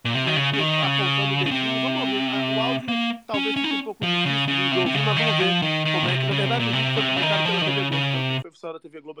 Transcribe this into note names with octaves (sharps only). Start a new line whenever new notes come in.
A#2
C3
D#3
C#3
C#3
D#3
C#3
C#3
C3
A#3
C#4
C#4
D#4
C#4
F3
C#3
C#3
C3
C3
C#3
D#3
F3
D#3
D#3
A#2
C3
C#3
C3
A#2
C3
C#3
C3
C#3
D#3
F3
D#3
C#3
C#3
C3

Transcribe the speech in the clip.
né, e apontando o dedinho. Vamos ouvir. O áudio talvez fique um pouco difícil de, de ouvir, mas vamos ver como é que. Na verdade, o vídeo foi publicado pela TV Globo, pelo perfil oficial da TV Globo